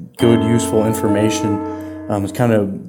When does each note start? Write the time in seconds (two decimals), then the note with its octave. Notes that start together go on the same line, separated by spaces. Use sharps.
0.20 F#2 A4 G7
1.08 D#4 D#5